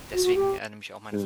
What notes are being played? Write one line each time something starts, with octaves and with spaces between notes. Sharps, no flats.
F#4
F#4
G4